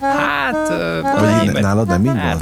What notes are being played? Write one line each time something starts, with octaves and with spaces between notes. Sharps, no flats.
C#4
D4
D#4
C#4
D4
D#4
E4
F4
E4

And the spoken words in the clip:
Hát, az Vagy enyémet, nálad nem így Hát volt?